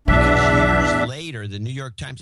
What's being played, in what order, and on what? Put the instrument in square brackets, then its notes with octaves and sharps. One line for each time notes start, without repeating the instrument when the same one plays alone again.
[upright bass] B1 F#3 [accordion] E2 D4 E5